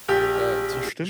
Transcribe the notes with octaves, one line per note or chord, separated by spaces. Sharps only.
A#1 G4